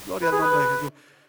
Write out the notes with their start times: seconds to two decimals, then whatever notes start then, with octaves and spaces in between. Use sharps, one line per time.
0.22 B4
0.32 G#4
0.42 B4